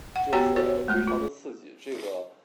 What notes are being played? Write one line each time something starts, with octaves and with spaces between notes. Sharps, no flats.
F#5
B3 F#4 G4 C#5 G5 A#5
F#4 C5 C#5
G#3 A3
F4